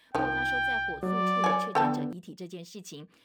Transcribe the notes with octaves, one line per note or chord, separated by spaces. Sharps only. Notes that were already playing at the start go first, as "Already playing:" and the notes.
C2 D#3 F3 G5
F#3 D5
C#5 G#5
D3 B3 D4 A4 G5 A5